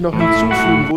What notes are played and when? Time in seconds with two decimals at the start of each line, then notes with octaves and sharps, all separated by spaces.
0.13 A2
0.20 E4 E5
0.35 A2
0.51 F#4 F#5
0.59 A2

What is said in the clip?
noch hinzufügen, wo